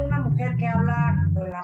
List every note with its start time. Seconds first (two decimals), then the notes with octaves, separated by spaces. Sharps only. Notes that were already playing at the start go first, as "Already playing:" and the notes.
Already playing: C2
0.10 B2 E3
0.25 D3
0.31 B2
0.42 E3
0.53 B2
0.59 E3
0.74 F#2 D3 F#3
0.97 D3 E3
1.07 F#2 F#3
1.18 F#2 E3